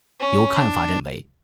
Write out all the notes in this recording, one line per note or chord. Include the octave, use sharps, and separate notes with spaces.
C#4
D4